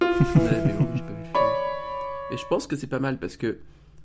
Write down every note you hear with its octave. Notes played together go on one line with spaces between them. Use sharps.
F4
E3
C#5 D5 B5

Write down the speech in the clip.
je connais la BO, mais j'ai pas vu le film. Et je pense que c'est pas mal parce que,